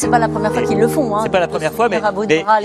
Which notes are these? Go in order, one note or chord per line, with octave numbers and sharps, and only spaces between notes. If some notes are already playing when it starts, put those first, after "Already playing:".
D#2 D#3 G#4
A#4
B4
G#4
D#2 D#3 G4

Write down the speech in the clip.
C'est pas la première fois qu'ils le font. Hein, c'est pas la première fois, mais,